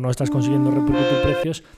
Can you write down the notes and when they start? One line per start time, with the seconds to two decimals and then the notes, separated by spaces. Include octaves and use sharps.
0.20 D4
0.90 F4 C5